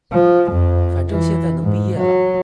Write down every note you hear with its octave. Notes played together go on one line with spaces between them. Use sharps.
F3
F2
E3
G#2
F#3